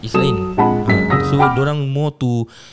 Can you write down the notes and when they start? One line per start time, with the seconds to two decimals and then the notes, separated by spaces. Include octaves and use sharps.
0.14 F#3 A4 D#6 E7
0.57 A#1 F3 G#3 F#5 A5 B5
0.87 F#2 G#3 B6
1.10 F#1 G#4 D#6 E6 A#6
1.39 F#5 G5 B5 D6 F6